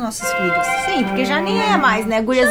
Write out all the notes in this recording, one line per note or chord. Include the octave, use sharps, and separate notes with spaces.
C5 F5
G5
G3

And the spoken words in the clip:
nossos filhos. Sim, porque já nem é mais, né, Gurias?